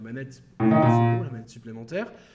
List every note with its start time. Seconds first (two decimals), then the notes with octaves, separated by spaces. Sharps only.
0.60 A2
0.71 D#3
0.82 A#2